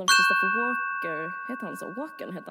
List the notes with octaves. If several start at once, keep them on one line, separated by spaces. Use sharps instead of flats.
C#6 F#6 G6 E7